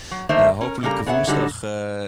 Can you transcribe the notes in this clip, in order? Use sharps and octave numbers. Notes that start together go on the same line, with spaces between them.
F#3
D#3 A3 A#3 D#4 C5 E5
C#4 A#4
C#3 G3 A#3 G4 A#5
B3 G#4 C#5 E5 F#5
D3 F#3 G3 D#4 G4 A4